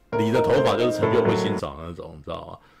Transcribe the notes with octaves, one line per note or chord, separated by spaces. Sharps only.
A2 A#4
D#4 A#4
A3 C5
D#4
A2 A4
A#4
F#3 A4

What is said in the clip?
理的头发就是陈佑会欣赏的那种，你知道吗？